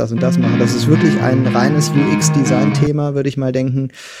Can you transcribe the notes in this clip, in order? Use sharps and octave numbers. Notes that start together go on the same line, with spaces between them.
F3
G#3 C#4 F4
A#2
G#3 F4
A#2
G#3 F4
D#3
G#3 D#4
D#3
G#3 D#4
C#3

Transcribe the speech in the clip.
das und das machen. Das ist wirklich ein reines UX-Design-Thema, würde ich mal denken.